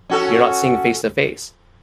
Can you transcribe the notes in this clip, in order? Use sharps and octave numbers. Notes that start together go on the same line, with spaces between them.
C#4 F#4 A4